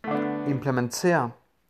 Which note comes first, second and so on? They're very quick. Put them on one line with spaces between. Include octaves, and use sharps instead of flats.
A3 D3 D4 B3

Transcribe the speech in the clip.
implementer,